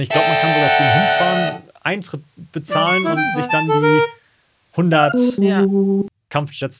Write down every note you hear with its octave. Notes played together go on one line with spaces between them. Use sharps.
A4 D5 E5 G5
F#5
D5
C#6
E4
G5
B3
A5
A4
A#4
F5
B3
G3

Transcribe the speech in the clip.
ich glaube, man kann sogar zu ihm hinfahren, Eintritt bezahlen Mhm. und sich dann die 100 Ja, Kampfjets